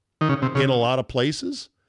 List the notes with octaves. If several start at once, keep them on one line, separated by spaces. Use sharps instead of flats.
D#3
C#3
C3
C#3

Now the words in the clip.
in a lot of places.